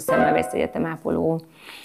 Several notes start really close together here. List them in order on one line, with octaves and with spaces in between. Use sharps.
C5 E5 D#5 F#5